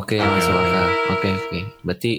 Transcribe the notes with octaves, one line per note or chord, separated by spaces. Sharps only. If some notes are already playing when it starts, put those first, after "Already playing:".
E4 A#4